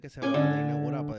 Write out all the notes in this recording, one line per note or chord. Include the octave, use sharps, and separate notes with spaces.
C#4 G#5 D6
D3